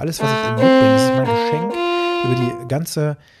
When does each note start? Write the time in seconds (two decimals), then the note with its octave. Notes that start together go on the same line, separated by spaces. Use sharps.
0.20 A3
0.58 C4
1.26 A#3
1.72 F4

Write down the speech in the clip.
Alles, was ich eben mitbringe, das ist mein Geschenk über die ganze